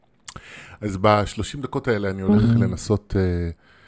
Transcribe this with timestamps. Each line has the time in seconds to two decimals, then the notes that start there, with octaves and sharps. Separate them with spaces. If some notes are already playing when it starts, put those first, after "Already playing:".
2.29 G#3
2.36 A2
2.44 A#2